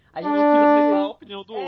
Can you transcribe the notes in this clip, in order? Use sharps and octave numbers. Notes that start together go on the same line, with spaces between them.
D4